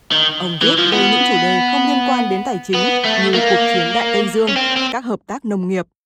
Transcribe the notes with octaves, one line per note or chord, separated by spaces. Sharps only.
D#3
E3
F3
B3
B3
A3
A#3
C#4
C4
C4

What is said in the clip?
Ông viết về những chủ đề không liên quan đến tài chính như cuộc chiến Đại Tây Dương, các hợp tác nông nghiệp,